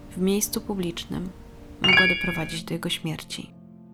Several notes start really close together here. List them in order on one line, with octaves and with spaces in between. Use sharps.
F7 C#7 D7 G#6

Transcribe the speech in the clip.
w miejscu publicznym mogła doprowadzić do jego śmierci.